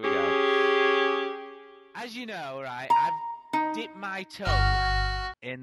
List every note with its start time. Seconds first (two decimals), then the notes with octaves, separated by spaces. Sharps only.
0.03 C#4 G4 G#4
2.90 A#5
3.53 D#4
4.45 G1 F#4 F6